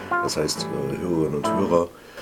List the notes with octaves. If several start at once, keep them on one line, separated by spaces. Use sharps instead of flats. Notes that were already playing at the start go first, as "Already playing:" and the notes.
Already playing: G1 F#2 D3 G3
F4
A2 E3 G3
B1 A2 F3 A3 D4 E4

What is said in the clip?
Das heißt, äh, Hörerinnen und Hörer